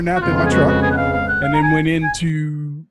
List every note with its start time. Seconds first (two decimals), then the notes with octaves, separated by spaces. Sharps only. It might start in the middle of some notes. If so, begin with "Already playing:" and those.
0.15 F#4
0.21 F2 C#3 G#3 B3 F4
0.36 F4
0.46 G#4
0.51 F#4
0.67 F#4
0.82 G#4
0.91 F#5
0.97 F5
1.13 F5
1.28 F#5
1.43 F5
1.54 A#5
1.63 G#5
2.03 G#5